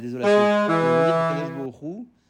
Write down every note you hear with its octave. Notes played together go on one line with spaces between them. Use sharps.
G#3
E3